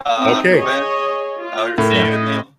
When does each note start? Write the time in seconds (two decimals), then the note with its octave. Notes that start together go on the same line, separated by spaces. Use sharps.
0.18 C4 D#4
0.54 G#4 C#5 D#5
1.39 F4
1.78 A2 A#4
2.10 D#5